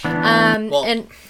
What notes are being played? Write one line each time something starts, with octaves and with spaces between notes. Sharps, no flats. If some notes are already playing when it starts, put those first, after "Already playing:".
E3 B3 D4